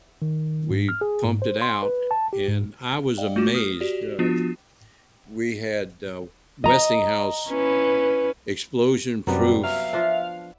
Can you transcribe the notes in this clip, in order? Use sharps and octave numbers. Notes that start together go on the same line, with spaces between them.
D#3
G#2
F6
G#4
G#2
C5
C6
B4
A5
G4
G#2
D5 D#5 F5 G5
A3 F4 F#4 D6
D#6 F6
F#4 G4 D5
F3 B3 D4 F4 F#4
D#5 A#5
C#4 E4 B4
F#2 C3 F#3 G3 B3 G4
F#3 E5 F5
F3 D4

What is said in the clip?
We pumped it out, and I was amazed. Uh, we had uh, Westinghouse explosion proof